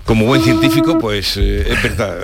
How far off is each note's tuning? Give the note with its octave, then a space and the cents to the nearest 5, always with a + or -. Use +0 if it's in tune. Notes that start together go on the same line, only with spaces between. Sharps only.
E4 -20